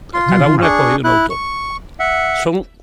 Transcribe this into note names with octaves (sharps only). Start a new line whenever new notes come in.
F4 C6
D4 G#4 C#6
E4 F#6
C#6
E5 F#5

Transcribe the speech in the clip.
Cada uno ha escogido un autor. Son